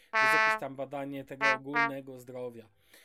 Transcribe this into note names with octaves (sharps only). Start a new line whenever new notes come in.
A3
A3
A#3